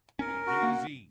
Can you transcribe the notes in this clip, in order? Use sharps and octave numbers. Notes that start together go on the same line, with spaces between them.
C#4 A#4
F#4
A#3